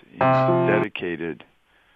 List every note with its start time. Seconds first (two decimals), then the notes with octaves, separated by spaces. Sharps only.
0.21 C3
0.48 F3